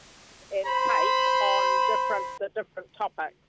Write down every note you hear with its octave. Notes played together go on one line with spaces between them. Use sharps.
C5 B5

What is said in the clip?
and take on different the different topics.